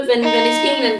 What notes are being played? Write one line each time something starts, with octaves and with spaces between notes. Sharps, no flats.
D#4